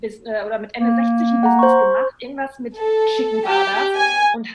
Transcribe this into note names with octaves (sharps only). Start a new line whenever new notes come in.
A#3
F#5 A#5
C5 C#6
A4
G4
G#5